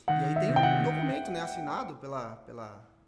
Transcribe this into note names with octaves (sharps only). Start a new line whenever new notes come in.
D#3 F#5
E5
C3
G5
F#5